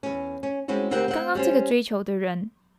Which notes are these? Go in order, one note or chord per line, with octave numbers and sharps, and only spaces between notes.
E2 C#4
C#4
G#3 C4 C#4 E4 F#4
D2 C4 G4 A#4 F#5
C4 F#5
G3 C#4 C5